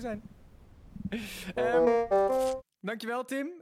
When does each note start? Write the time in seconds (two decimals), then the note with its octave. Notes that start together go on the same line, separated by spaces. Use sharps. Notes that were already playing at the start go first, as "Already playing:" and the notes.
1.57 B2
1.73 E3
1.86 A#3
2.11 G3
2.29 C4